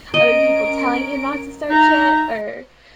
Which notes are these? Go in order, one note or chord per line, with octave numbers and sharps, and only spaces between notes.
C#4 A#4 D#5 D7
D#4 E5 A#5